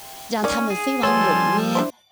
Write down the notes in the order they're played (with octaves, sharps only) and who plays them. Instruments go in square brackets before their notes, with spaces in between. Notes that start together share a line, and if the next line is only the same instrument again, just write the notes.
[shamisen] D#3 D5 [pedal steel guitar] C#4
[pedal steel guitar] G#4
[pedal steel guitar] F3 G3 A4 [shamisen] B3 G#4 C#5 [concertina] G#5 C6
[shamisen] D4 E4 C5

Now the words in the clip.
让他们飞往纽约。